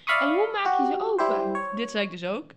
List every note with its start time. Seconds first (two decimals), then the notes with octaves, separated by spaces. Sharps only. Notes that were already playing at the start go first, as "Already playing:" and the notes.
0.07 D5 E5 F5 B5 C#6 D#6
0.65 F#4 G4
1.18 G3 E4 G4 C5
1.55 C#5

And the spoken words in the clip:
En hoe maak je ze open? dit zei ik dus ook.